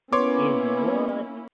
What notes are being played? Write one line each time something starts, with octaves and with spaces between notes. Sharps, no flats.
A#3 B3 C#4 E4 C#5 C6 D6